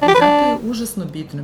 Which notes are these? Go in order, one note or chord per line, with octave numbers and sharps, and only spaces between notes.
D4
G4
B4
D4